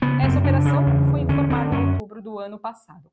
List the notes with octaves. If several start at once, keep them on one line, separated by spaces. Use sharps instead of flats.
C#3 B3
F#2 C4
C#3 D4
C#3
E2
E2
D3 C#4
D3 C4
F#2 C#4